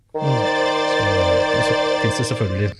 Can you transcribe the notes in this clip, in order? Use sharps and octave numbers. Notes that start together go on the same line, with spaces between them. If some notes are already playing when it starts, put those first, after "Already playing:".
D#3 C5 D5 A6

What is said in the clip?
Mm. Så, men så finnes det selvfølgelig